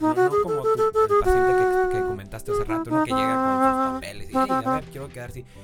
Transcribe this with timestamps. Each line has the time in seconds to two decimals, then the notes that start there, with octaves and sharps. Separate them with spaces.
0.01 D#4
0.16 F#4
0.31 G#4
0.48 A4
0.63 A4
0.78 A4
0.94 A4
1.09 G#4
1.25 F#4
2.47 G#4
2.68 E4
2.89 D#4
3.10 C4
4.33 C4
4.49 C4
4.65 C4